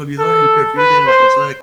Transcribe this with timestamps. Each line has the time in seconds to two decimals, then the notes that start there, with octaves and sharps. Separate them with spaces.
0.19 A4
0.78 B4
1.07 C5